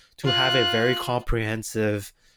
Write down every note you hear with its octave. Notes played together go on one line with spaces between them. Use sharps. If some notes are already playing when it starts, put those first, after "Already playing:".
F4 F#6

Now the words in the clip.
to have a very comprehensive